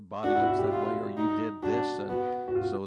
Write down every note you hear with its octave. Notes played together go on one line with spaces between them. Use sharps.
D4 F#4
E4
F#4
G4
F4
D#4
D4 F#4
B3 F#4
F#4
F4